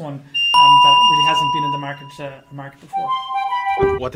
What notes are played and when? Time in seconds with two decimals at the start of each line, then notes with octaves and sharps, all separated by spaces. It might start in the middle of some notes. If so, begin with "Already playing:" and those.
0.35 F7
0.54 B5
2.93 G5
3.07 C6
3.34 G5
3.49 B5
3.65 G5
3.79 G4